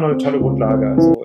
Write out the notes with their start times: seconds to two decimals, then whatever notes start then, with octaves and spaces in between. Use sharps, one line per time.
0.11 C4
0.40 C#2
0.69 C4
0.98 E3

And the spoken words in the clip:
noch eine tolle Grundlage. Also